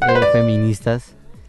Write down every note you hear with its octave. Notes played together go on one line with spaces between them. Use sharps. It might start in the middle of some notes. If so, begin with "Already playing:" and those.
F#5
C5
B4
D5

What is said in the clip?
eh, feministas